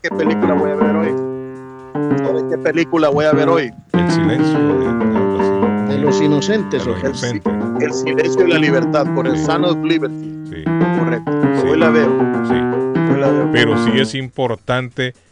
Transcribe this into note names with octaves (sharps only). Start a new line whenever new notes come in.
G2
G#2
F#2
G2
G#2
C3
D3
C#3
C3
C#3
F3
E3
D#3
D#3
D3
C3
A#2
A2
G2
G2
G#2
G2
G#2
A#2
B2
C3
C3
C3
C3
D#3
E3
D#3
E3
D#3
D3
D#3
E3
F3
E3
D3
C#3
C3
A#2
C3
B2
A#2
B2
C3
E3
C#3
D3
D#3
D3
A#2
A2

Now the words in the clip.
qué película voy a ver hoy? ¿Sabe qué película voy a ver hoy? El silencio de algo así, ¿no? ¿Cómo De los inocentes. De ¿o los qué? inocentes. El silencio de la libertad, correcto. Sí. Son of Liberty, Sí, correcto. Sí. Hoy la veo, sí. hoy la veo. Pero sí es importante